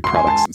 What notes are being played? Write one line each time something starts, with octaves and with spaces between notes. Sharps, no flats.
C6
G#5
A5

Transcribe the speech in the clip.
products and